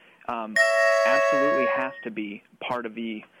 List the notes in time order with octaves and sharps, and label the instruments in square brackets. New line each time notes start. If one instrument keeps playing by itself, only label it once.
[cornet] C#5 [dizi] E5 [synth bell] A#6